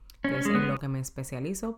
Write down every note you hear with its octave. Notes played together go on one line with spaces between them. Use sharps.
C#4
C#4
G#3
B3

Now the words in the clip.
que es en lo que me especializo.